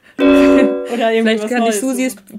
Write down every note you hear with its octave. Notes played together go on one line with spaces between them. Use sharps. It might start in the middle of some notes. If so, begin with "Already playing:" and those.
C#4 F#4 B4 D5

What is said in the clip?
oder irgendwie Vielleicht kann Neues ich Susis so.